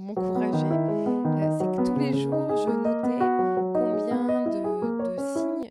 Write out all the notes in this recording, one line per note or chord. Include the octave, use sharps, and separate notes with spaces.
F#3
B3
D#3
E4
G#3
B3
D#3
D#4
F#3
B3
C#3
C#3
D#4
G#4
A#3
D#5
B3
F#4
F#3
F#3
D#4
G#4
B3
D#5
E4
G#4
A#3
C#5
C#4
E4